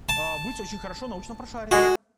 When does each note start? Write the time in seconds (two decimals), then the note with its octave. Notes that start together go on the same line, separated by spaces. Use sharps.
0.09 A5
1.71 D3 G#3 F#4